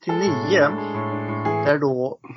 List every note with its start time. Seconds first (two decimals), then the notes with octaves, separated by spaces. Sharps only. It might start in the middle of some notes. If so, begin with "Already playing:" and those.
0.09 G#3 A4
0.27 A2
0.43 D4
0.61 A2
0.78 G#3
0.95 A2
1.12 D4
1.28 A2
1.45 E3 G#4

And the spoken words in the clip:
till 9. Där då